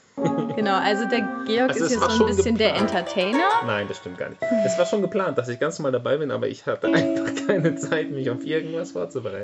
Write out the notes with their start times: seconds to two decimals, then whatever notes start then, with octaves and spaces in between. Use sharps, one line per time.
0.18 A#3 C#4 G#4
0.62 C4 G4
1.14 A#3
1.95 F2 B4
2.78 C3 E4 G4
2.92 F#3
3.06 D5
3.20 D3 G3
3.33 A4 A#4 C#5
3.50 G3 F#5 C#6
4.42 E5
6.85 C#4 E4